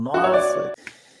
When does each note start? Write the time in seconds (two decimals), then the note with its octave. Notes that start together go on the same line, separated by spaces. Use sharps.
0.14 F#4
0.24 C#5
0.34 D5